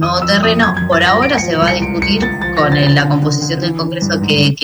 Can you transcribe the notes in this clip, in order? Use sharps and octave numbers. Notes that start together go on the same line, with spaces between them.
F2 D#6
F2 E6
F2 D#6
F#2 G#6
G#6
F#2
A6
F3 A#6
A#2 D7
C#7
F3
C2
C#7
C#2 D7
C#2 C#7
C#2 A6
F3 A6
A#6
F3
A6
C#3 A6
D3
D3
D3
E3
E3
G2
G#2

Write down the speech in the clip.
nuevo terreno. Por ahora se va a discutir con la composición del Congreso que,